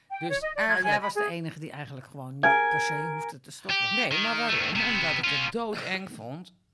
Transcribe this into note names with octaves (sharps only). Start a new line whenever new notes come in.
G5
C#5
D#5
D5
G#6
G#5
B5
G#4
A#4 G#5
G4
D#3
D#3 A3
C3 B3
C#4 F4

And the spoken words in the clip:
Dus Maar eigenlijk... jij was de enige die eigenlijk gewoon niet per se hoefde te stoppen. Nee, maar waarom? Omdat ik het doodeng vond.